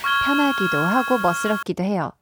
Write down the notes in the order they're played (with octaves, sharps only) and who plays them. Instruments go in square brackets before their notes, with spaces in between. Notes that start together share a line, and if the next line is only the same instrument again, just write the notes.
[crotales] C#6 F6 G#6 G7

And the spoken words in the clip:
편하기도 하고 멋스럽기도 해요.